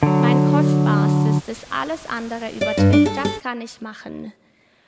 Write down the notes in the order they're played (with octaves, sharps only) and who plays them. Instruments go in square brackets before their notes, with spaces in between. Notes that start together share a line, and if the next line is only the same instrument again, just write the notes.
[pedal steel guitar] D3 F#3
[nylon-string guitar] D5
G2
D4
A4
A4